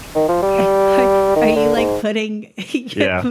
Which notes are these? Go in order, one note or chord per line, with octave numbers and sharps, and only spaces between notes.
D#3
F3
G3
D#3
D3
G#2